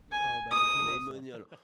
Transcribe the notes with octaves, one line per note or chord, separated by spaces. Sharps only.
G#5
D#6